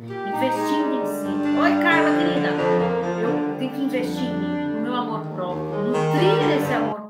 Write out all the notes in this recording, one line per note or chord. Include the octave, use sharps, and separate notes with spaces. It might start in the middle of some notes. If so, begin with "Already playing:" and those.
Already playing: A#2
G4
D#4
G#3
G3
D3
G2
D4
G3
D3
F3
D3
F2
A#3
F3
D3
G3
D3
F2
D4
G3
D3
G#3
D#3
D#2
D#2
G#3
D#3
G3
D3
G2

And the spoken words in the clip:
Investindo em si. Oi, Carla, querida. Eu tenho que investir em mim, no meu amor próprio, nutrir esse amor